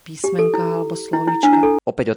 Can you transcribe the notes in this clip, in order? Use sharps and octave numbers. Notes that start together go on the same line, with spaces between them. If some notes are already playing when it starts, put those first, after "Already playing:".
G4
A4
E4
E4
E4
D4
E4
A4